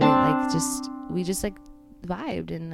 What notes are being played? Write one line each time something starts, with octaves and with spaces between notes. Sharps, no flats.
C4 D4 A5